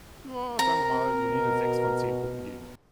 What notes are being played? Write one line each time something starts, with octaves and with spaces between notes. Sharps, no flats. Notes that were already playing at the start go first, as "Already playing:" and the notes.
C4 A#4 A#5
B2